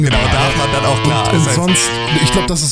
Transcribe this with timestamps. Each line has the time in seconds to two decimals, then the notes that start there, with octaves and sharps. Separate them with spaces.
0.12 A2
0.25 A#2
0.38 A2
1.69 A#2
2.08 B2